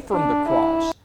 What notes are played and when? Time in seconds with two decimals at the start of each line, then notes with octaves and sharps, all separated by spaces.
0.13 D4
0.49 E4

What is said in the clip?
from the cross.